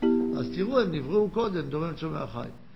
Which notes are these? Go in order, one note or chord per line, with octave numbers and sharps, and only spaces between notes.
B3 E4 G4